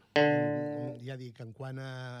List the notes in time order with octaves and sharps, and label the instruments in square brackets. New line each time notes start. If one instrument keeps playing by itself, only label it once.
[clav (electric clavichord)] D3